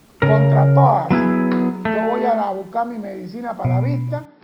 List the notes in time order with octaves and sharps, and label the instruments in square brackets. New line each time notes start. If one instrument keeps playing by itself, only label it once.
[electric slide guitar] C#3 A#4
F#3 B3 E4 G#4
A3
[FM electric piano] B2